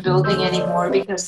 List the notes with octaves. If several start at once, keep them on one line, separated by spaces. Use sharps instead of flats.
E2 D3 F#3 A#3
F3 G#4 D#5 C6 E6 G6
A4 C#5
F3 D5 D#5
C4 C#4 F#4 G4 B4 E5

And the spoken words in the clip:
building anymore because